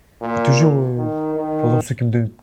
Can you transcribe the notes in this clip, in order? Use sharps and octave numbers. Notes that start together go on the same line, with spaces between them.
A#2
D#3
D#3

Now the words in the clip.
Je vais toujours. euh, par exemple, ceux qui me,